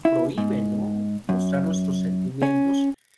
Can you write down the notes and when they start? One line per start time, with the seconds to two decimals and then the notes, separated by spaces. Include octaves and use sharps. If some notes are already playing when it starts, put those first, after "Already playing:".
0.05 E4
0.38 G#2
1.29 F#2
2.43 C#4